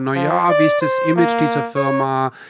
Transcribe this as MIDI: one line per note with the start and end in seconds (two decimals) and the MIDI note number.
0.16 0.47 53
0.50 0.76 74
0.81 1.15 72
1.16 1.69 58
1.76 2.02 73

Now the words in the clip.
naja, wie ist das Image dieser Firma,